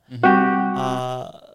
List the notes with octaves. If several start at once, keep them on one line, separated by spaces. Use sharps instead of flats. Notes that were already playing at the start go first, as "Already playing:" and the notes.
G3 C4 F#4 G4